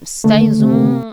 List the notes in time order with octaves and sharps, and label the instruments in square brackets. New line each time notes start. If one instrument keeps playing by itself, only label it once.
[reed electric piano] D3 D#3 A3
[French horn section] C3